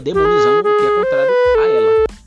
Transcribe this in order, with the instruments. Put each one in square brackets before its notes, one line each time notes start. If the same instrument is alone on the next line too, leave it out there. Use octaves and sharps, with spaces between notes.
[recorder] G4
G#4
G#4
C5
B4
A4